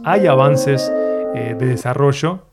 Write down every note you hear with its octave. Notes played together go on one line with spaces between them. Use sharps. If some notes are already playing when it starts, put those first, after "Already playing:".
Already playing: A#3
D#4 C5
C4 C#5
D#5
A4
C4
F4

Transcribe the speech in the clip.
hay avances eh, de desarrollo,